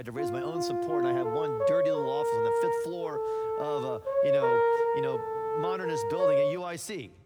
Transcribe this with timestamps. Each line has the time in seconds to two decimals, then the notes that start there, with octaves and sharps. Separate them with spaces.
0.18 F4
0.53 F4
0.89 F4
1.24 A4
1.60 C#5
1.95 A#4
3.01 A4
4.06 C#5
4.42 A#4
4.78 A#4
5.12 A4
5.83 A#4
6.19 C#5